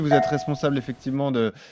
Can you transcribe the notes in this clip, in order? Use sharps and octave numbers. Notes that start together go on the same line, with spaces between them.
E5 F#5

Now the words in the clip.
Vous êtes responsable effectivement de,